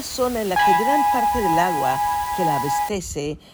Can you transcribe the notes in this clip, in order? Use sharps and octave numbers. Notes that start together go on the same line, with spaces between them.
G#5 B5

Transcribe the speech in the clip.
zona en la que gran parte del agua que la abastece